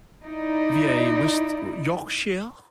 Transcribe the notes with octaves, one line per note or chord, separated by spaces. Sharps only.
D#4 E4 D5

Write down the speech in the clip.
vi er i West Yorkshire,